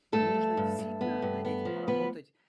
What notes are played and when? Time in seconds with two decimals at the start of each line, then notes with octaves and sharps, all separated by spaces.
0.12 G2 A3 A4
0.34 G2
0.57 G2
0.79 G2
1.01 B3
1.22 G2
1.45 B3
1.65 F3
1.87 D2 B3 B4